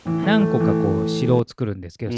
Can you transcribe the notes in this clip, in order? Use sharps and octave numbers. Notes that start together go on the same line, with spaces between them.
A2 E3
E3 A3
E3 A3
A2 E3